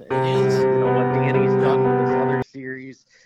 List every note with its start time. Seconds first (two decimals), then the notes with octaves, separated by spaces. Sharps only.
0.11 C3
0.35 G3
0.60 C3
0.85 B3
1.10 C3
1.34 G3
1.60 C3
1.84 B3
2.09 C3